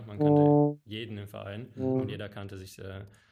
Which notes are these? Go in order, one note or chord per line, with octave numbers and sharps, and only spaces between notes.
D3
C3